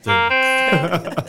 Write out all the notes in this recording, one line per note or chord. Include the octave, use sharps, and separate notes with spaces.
A#3
C4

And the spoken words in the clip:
对，对